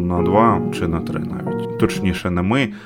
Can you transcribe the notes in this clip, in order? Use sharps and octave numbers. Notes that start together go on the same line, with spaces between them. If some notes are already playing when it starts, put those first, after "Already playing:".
A#2 G#4
A#2
F#3
F#3
A#2
A#2
F#3
F#3
A#2 A#4
A#2
F#3
F#3